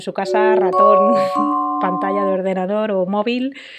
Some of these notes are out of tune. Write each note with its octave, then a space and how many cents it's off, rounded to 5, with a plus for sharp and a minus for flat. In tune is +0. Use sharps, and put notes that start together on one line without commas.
F#4 +0 D5 -20
C#5 +35 F#5 +0 C#6 +0
D4 +0 F#5 +0 C6 +0